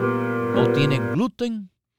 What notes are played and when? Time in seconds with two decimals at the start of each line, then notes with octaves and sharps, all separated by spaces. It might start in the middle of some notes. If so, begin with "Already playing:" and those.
Already playing: A#2 G3 B3
0.54 A#2 G3 B3